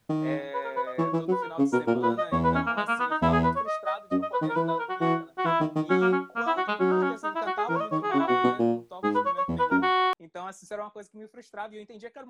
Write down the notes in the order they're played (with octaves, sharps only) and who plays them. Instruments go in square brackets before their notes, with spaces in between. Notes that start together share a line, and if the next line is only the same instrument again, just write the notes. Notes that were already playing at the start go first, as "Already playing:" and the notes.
[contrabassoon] D#3
[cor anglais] B4
A#4
B4
D#5
[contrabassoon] E3 [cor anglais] C#5
[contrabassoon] E3
F#3
[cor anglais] B4
A#4
[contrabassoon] C#3
[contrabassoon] B2 [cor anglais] A#4
[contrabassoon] A#2 [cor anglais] A#4
[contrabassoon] B2
[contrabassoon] A#2 [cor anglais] B4
[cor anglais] D#5
[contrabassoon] E2 [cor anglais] C#5
[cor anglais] B4
C#4
A#3
G#3
A#3
B3
D#4
[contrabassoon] E2 [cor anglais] E4
[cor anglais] G#4
B4
C#5
D#5
D#5
[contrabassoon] F#2 [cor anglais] D#5
[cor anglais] D#5
B4
[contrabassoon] D#3
[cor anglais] A#4
[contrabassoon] E3 [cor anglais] B4
[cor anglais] B4
A#4
F#4
[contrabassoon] E3 [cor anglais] F#4
[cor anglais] F#4
[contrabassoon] E3 [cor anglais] E4
[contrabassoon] D#3
D#3
[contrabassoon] F#3 [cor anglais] C#4
[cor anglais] A#3
C#4
A#3
E4
F#4
G#3
[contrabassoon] F#3 [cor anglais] C#4
[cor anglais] D#4
C#4
D#4
E4
F#4
G#4
[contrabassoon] E3 [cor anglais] A#4
[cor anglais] C#5
D#5
[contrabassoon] D#3 [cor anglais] C#5
[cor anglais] G#4
[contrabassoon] C#3 [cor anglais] F#4
[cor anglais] E4
[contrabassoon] B2 [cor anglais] F#4
[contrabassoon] B2
A#2
[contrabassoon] G#2 [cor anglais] G#4
[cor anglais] B4
C#5
C#5
[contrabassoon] E2
[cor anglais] B4
[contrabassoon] F#2 [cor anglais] A#4
[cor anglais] F#4